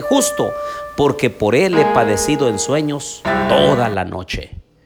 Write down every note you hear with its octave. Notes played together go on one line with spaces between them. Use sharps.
D5
G#3 A#3 G#4
D1 C2 G4 E5 A6